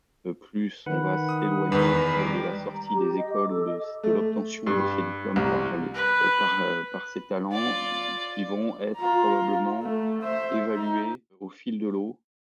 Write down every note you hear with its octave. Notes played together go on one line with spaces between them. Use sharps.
D#3 B4 F#5
D#6
E2 D#3 B4
G3 D6
A#5
G4
D#5
D6
A4
D#5
A3
G2
C2
B4
F4 D5
F4 A#5
A3
C5 E5
D#4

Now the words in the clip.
Plus on va s'éloigner de la sortie des écoles ou de, de l'obtention de ces diplômes par les par, par ces talents qui vont être probablement évalué au fil de l'eau